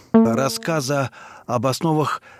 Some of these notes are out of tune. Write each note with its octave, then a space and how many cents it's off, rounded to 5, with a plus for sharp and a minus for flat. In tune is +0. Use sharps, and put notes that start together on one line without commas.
A3 +45